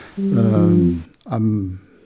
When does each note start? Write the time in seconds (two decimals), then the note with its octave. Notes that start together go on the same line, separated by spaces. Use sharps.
0.18 G3
0.55 F3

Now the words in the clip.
ähm, am